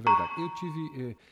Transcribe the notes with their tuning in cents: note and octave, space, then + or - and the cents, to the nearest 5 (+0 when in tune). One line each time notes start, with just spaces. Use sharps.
A#5 -5 C#6 +0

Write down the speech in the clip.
é verdade. Eu tive, eh,